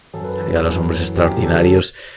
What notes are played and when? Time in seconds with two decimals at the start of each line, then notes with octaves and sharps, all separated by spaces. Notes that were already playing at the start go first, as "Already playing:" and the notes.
0.13 F#2 A4
0.24 B4
0.35 E3 A4
0.65 F#2
0.91 E3
1.17 F#2 G4
1.43 D3 A4